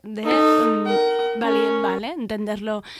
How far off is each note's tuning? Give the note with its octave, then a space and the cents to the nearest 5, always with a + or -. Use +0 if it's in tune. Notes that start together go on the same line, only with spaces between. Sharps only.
D#4 -10 A4 +15
A#4 +0 F#5 +45
C#4 +0 A#4 +0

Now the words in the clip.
de mm, vale, vale, entenderlo,